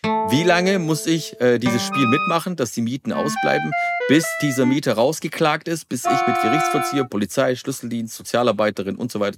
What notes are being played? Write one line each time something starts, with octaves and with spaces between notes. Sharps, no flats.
A3
G3
D#6
A3
G5
F5
B4
E5
D4
F4 F5 F#5 C#6 E6